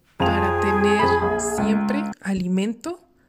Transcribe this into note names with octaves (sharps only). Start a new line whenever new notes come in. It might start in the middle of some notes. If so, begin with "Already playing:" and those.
F2 F4 G#4 F7
F2 B5
A#1
C#2